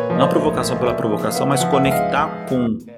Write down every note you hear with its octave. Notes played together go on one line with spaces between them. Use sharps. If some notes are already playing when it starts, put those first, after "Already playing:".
Already playing: A#2 B4 C#5
F3
D#5
C5 D5
A3
A#2 E5
D#5
A#2 D5 E5
F3
F5
B3 E5 F#5
E5 F#5
F3
E5 F#5
G#3
D#5 F5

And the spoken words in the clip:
Não a provocação pela provocação, mas conectar com